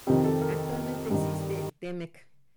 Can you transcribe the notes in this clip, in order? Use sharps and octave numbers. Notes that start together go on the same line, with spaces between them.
F2 C3 D#3 G4
A4
A#4
G2 D#3